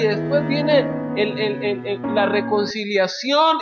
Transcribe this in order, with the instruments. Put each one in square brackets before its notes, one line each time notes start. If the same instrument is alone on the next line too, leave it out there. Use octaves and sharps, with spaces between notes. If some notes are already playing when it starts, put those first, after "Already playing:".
Already playing: [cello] D#3 [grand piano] B3
[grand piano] E4 G#4
A#3
B3
D#4
A#3 C#4
B3
B3
[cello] C#3
B2
[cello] A#2 [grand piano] A#3 C#4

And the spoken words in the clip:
después viene la reconciliación